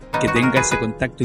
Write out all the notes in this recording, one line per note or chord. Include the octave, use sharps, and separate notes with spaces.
D#3 F#3 A#3 B3 D#4
D#4 F#4
G#4
F#4 A#4
G#4 B4
G#4 B4